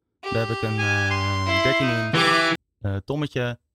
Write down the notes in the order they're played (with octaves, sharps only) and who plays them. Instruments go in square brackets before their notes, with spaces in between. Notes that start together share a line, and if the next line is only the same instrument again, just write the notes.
[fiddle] G4
[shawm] G#5
C6
[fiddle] E4
[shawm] D#4
[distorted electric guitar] E3 [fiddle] G4 D6 [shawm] G#5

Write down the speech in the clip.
Daar heb ik een eh 13 inch eh, tommetje,